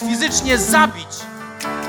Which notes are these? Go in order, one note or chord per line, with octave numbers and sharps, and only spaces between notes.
A#3
G#6
E2
B1
G4
A3